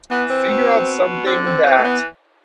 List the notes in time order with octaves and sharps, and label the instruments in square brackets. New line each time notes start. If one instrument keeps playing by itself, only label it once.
[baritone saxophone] E3 [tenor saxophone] B3
[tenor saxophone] C4
[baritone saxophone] B2
[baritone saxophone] D3 [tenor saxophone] C4
[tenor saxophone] C4
[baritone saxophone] E3 [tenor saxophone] C4
[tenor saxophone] A3
B3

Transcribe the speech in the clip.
figure out something that